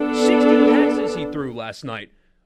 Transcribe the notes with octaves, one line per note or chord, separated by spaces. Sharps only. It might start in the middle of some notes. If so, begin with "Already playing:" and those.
Already playing: B3 D4 A4